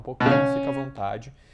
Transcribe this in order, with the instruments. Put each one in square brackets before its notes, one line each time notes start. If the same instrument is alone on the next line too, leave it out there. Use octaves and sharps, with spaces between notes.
[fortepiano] B2
C#3
C#4